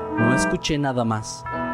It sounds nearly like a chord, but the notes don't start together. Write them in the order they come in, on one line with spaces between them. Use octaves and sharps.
D#4 F#3 G#3 G4 E3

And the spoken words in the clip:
no escuché nada más.